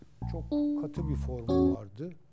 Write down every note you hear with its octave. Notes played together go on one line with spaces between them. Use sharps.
A#1
D4
C#2
E2 C#4 F#4 C#5